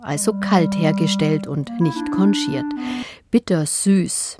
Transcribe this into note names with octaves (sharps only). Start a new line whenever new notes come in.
G#3
G3
A#3
E4
D4
B3